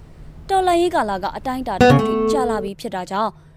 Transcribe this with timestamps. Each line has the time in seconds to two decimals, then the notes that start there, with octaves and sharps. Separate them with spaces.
1.81 B3
1.90 C#3
1.99 A3